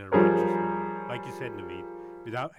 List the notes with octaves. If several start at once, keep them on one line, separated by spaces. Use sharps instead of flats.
F3 G3 G#4 A#4 C#5